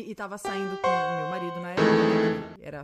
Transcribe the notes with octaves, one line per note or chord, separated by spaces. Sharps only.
G4 G5
C5 F#5 C6 C#6
F2 D#3 E3 G#3 A3